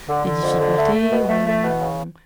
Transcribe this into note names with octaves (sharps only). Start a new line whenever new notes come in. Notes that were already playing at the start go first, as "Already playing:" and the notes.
D3
D3
F2
D3
A3
A3
B2
A3
A3
B2
C#3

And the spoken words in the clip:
des difficultés. On...